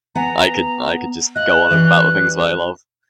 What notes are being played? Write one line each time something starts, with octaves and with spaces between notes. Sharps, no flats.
B3 F#5 G#5 A#5
D#5 F5 F#6
E3 G3 C#4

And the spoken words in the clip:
I could I could just go on about the things that I love